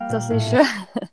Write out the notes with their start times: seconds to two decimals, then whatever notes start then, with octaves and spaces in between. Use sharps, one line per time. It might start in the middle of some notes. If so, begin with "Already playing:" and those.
Already playing: G3 A#3 F5 G5 F6
0.09 A#2
0.30 A2